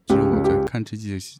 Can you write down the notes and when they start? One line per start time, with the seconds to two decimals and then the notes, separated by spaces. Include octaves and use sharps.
0.10 C#2 G4
0.33 C#2
0.44 G4